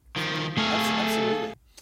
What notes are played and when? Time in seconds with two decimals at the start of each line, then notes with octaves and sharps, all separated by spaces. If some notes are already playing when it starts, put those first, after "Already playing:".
0.16 D#3 F3
0.57 A3 G#4 A4 F5